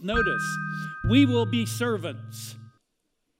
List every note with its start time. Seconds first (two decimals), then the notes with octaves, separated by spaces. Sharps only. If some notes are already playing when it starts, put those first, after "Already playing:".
0.14 D#3 G3 D#6 G6 D#7
1.04 A2 C3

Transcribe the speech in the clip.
Notice, we will be servants.